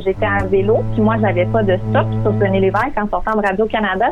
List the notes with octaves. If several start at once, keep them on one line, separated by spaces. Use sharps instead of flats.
G2
A2
A2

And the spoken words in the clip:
j'étais à vélo. Puis moi, j'avais pas de stop sur René Lévesque en sortant de Radio-Canada.